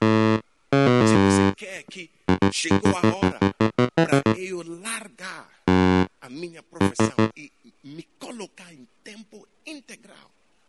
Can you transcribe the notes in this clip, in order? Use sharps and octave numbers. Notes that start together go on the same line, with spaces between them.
A2
C#3
B2
A2
G2
F#2
G2
G2
G2
A2
F#2
G2
A2
B2
E3
C#3
A2
F#2
G2
A2
A2